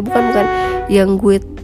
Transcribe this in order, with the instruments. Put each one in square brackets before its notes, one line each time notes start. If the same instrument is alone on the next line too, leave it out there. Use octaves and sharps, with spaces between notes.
[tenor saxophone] F#4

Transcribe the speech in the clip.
Bukan bukan. Yang gue